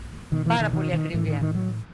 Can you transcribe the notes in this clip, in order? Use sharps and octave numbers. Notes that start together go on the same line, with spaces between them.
B2 D#3
E3
D#3
D#3
D#3
A2 E3
D#3
D#3
F#3